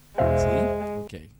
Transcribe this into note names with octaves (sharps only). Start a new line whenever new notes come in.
E2 B2 G#3 C5 E5 F5